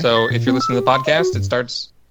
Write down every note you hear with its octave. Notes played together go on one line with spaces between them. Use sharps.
A6
A#2
C4
E6
G4
C6
D#5
F#4
G2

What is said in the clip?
So if you're listening to the podcast, it starts